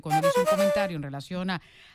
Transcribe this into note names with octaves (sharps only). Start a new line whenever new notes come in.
G5
C#5
B4
D#5
D5